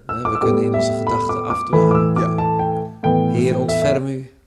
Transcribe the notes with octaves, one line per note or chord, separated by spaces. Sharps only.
E6
D6
E6
A2 G3 B3 D6
E5
B5
D6
D6
A2 E3 A3 B5
D6
E6
D6
A5
G5
A2 E3 B3 G5
E5
E5